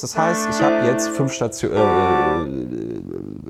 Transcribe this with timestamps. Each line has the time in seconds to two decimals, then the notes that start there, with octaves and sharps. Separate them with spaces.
0.15 A3 D4
0.60 E4 C5 E5
1.77 G3 F#4 C5 A5 D6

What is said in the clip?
Das heißt, ich habe jetzt fünf Station, äh,